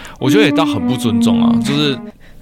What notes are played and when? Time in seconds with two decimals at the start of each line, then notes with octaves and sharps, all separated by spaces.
0.23 D4
0.51 D4
0.78 B3
1.06 A#3
1.63 G#3